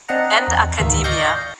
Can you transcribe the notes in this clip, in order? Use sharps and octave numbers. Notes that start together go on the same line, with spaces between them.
C4 D4 D#5 F#5 A#5
E2
D2 G#2 D#3 B3 E5 F5
D5 D#5 F5 C#6 G6 A#6